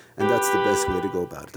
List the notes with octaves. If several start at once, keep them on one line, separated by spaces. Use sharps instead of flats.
G4 B4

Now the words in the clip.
and that's the best way to go about it.